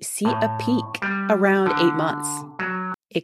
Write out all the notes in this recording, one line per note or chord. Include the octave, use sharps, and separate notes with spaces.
A2
G3
D3
F#3